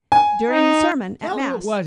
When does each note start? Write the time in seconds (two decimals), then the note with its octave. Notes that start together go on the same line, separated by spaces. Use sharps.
0.12 G#5
0.50 D#4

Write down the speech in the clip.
during the sermon at Tell who mass?" it was.